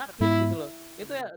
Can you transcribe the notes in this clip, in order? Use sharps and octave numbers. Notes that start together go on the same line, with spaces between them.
G#2 G#3 B3 E4